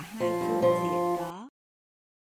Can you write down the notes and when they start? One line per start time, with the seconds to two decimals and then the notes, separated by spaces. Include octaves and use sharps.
0.20 F3
0.41 G2
0.62 F3